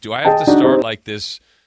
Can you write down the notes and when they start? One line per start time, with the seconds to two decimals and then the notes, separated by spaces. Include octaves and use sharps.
0.25 G#4 D#5 G5 A5
0.47 D4 D#4 F#4
0.64 C4 D#4 G4 G#4